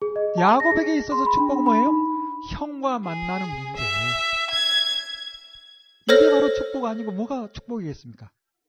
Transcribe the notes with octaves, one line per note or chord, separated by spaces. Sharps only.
G#4
D#5
A5
A#6
G#4
C6
B5
D4
B5
D#4
G#4
E5
G#6
A4 C5 C#5 F6 A#6